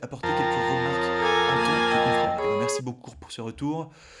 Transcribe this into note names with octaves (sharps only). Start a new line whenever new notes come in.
F2 A#4 G5 A5 A#5
C4 C#5 D#6
A4 G#5 A#5 D6
A#3 G#5
D#5 G5 E6
G#4 C#5 B5 C#6